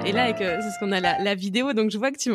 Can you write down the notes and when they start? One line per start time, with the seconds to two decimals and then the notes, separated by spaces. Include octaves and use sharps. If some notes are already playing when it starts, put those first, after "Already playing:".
Already playing: A2 F3 A#3 D4
0.15 E5
0.47 F5
1.04 G5